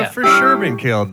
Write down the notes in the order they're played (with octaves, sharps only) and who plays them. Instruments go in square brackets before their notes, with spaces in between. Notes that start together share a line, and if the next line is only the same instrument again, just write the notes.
[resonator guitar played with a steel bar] A2 G3 C#4 E4 G4 [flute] E6
[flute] E6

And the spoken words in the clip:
have Yeah. for sure been killed.